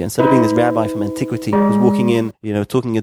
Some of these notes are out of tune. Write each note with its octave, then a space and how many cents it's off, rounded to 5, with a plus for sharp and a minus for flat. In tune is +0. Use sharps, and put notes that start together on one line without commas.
D#4 +45 B4 +30
G#3 -30 D5 -25 A#5 +30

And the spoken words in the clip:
Instead of being this rabbi from antiquity who's walking in, you know, talking speaking a